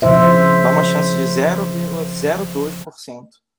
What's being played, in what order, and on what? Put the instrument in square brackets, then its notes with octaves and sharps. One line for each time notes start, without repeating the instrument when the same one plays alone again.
[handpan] C#3 F3 E4 C5 E5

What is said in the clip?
dá uma chance de 0,02%